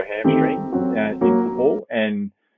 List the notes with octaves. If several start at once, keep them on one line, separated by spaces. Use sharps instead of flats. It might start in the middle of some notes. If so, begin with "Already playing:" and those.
D#3 A3 C4 G4
F#3 C4 F#4
F#3 A#3 F#4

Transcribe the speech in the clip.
a hamstring uh, in football and